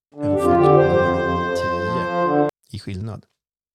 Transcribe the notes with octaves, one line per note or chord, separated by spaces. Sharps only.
D3
F2 G4
F4
D3 G4
F2 C5
F2
F2
F2
F2
F3
F3
D3